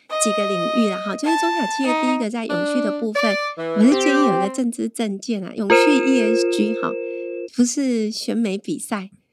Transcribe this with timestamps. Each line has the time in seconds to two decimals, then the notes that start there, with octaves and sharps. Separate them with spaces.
0.10 D#5
1.24 A5
1.86 D#4
2.49 D4
3.15 D5
3.58 E3
3.92 C4 G4
5.70 F4 A#4 C5 E7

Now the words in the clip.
几个领域啦，哈，就是中小企业第一个在永续的部分，我是建议有一个政治证件啊，永续 ESG 哈，不是选美比赛，